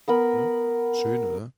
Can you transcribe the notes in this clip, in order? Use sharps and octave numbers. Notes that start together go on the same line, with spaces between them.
B3 A#4 B5